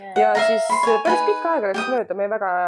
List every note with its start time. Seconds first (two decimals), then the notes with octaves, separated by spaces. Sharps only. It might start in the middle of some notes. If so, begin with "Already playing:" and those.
0.16 F#5
0.35 E5 F5 A#5
0.69 B5 C6
0.83 C#5 G#5
1.05 D#4 B4 G#5
1.74 G4 G5 D#6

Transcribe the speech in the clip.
ja siis äh, päris pikka aega läks mööda, me väga